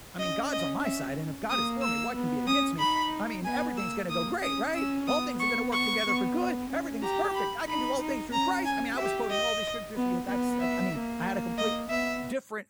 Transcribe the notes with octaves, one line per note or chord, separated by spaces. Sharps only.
C#4 D#5
D#5
E5
A#3 D#6
E6
B3
C#4 D#6
D#4 B5
B3 G#5
A#3 E6
A#3 D#6
C#4 D#6
C#4 E6
B3 D#6
C#6
C#6
B3
C#4
G4 A#5
B5
D#4 B5
D#4
C#4 A#5
G#5
G4 E5
D#5
B3
B3
E5
A#3
D#5
B3 E5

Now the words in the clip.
I mean, God's on my side. And if God is for me, what can be against me? I mean, everything's going to go great, right? All things are going to work together for good. Everything's perfect. I can do all things through Christ. I mean, I was quoting all these scriptures because that's, that, I mean, I had a complete different